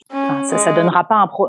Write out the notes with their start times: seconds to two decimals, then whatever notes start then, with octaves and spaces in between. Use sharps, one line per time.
0.11 C#4
0.50 G#3